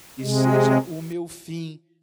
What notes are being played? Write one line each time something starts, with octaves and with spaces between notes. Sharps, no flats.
C3 G#3